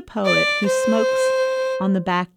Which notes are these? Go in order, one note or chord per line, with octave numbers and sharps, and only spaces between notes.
D5
C5